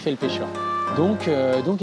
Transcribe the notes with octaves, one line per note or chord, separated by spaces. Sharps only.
G2 F3 G#3 C4 C5 D#5
D5
G2 F3 G#3 C4 C5
G#4
A#2 G3 A#3 C5